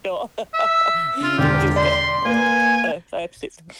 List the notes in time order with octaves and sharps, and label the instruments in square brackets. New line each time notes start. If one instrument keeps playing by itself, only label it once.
[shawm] E5
F4
[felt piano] E1 D3 [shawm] G4
[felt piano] D5 [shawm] C6
[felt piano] A#3 B4 [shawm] G#5